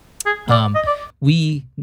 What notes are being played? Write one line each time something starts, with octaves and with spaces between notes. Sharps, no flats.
G#4
D5
D#5
D5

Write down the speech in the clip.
Um, we